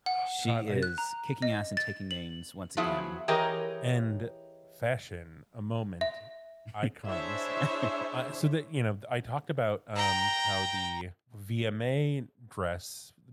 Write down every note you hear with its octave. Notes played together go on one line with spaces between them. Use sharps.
F#5
F#6
A#5
D#5
A6
F#7
F3 F#3 B3 E4 G#4
E3 G4 G#4 A#4 C#5 D#5
E5
D4 E4 G#4 C5 C#5 E5
G5 A#5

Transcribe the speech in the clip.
She God, I- is kicking ass and taking names once again. and fashion a moment icons uh, so that you know i talked about um how the vma dress